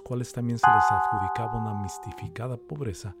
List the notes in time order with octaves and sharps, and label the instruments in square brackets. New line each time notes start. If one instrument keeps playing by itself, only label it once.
[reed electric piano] F#5 G#5 A5 C6 D#6 F#6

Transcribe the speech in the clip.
cuales también se les adjudicaba una mistificada pobreza